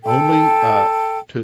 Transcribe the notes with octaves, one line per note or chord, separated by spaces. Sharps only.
A4 G5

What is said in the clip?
only uh, to,